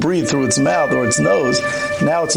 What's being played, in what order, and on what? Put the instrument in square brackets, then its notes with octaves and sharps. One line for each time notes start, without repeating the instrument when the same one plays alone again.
[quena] D5